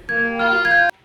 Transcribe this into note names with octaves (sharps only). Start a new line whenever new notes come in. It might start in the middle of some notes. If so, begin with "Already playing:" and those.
A#3 G#6
F4 F6
G#6
G6